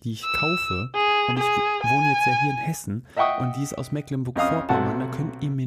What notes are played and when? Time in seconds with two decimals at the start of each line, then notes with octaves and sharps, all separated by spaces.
0.24 E6
0.95 G#4
1.38 G#4
1.84 G#5
3.17 D#5 E5 F#5 G5 C#6 D#6
4.36 F2 C#4 D#5 F5 D#6
4.69 B1 C3 A3 F#4 F#5 A5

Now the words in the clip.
die ich kaufe, und ich wohne jetzt ja hier in Hessen und die ist aus Mecklenburg-Vorpommern, da könnt ihr mir